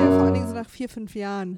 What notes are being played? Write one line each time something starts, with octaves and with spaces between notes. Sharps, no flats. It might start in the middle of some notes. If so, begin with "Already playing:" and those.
Already playing: F#2